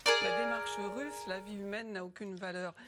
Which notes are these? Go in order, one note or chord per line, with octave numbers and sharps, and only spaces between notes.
G#4 A#4 D5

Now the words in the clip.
la démarche russe, la vie humaine n'a aucune valeur.